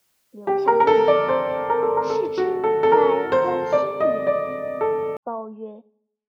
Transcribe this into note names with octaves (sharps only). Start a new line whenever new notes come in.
G4
A#4
A#4
A4
D5
C5
A#4
A4
A#4
A4
F#4
A4
A4
A#4
C5
D5
D#5
D5
A4